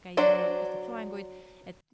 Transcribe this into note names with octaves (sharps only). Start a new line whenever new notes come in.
F#3 D4 C5 D5